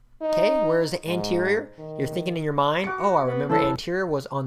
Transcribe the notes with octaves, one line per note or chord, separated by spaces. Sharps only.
D#4
G#2
D#3
F#4 D6 C#7
B3
E3 A4 C5 C#5 A5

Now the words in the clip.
Okay, whereas the anterior, you're thinking in your mind, oh, I remember anterior was on